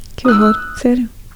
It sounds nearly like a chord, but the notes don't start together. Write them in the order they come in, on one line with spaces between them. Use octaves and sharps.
D#6 F#6 E6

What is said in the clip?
Que horror, sério.